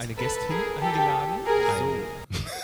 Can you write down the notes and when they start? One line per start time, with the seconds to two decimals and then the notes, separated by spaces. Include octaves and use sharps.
0.17 A4 B4
0.50 G#4 A#4
0.81 G4 A4
1.45 G#4 A#4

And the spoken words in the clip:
eine Gästin eingeladen. Ein- so.